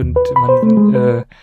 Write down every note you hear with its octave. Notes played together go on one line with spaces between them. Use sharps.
D#2
B4
B5
C5
A3
G#3
B4